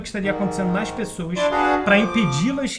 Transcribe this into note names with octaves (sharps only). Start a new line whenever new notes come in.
G#2 D#3
D4 E4 D5 C6 D6
D4 F#4 G#4 B4 F5
F3 D6